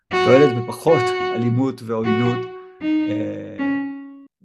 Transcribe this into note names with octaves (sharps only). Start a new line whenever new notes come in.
F#4
F#4
F#4
D#4
C#4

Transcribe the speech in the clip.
תועלת בפחות אלימות ועוינות. אה,